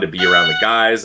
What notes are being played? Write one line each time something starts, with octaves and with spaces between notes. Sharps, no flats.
F#5